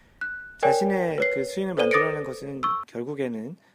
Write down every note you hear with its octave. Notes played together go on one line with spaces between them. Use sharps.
F#6
A#4 C#5 D5 G5 G#5
B4 C#5 C7
A4 B4 C5 D5 D#7 G7
D6 D#6 A6 A#6 C#7 D7
C#6 E6